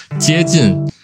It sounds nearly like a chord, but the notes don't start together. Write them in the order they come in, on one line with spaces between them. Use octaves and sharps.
D3 G3 E4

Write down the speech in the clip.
接近。